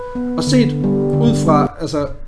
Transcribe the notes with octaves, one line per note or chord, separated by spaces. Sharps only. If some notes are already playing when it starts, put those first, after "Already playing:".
Already playing: B4
B3
D3
G3 B3
D3
G3 B3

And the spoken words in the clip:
Og set ud fra, altså,